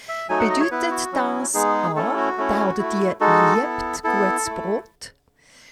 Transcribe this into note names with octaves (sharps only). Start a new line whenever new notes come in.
E5
F#3 A3 D#4 G#5
F#5
D#5
C#5
B3 E4 B4
F#4
F#3 C#4 E4
G#3 B3 D#4 G#4
A3 C#4 E4 A4
F#4
A3 C#4 E4
A3 E4
G#3 D#4 F#4 A4
B3 E4
B3 E4 A4
A3 E4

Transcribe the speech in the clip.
Bedeutet das A, der oder die liebt gutes Brot?